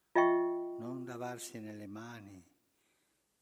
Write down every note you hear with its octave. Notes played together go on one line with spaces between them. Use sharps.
F4 D#5 E5 G5 C#6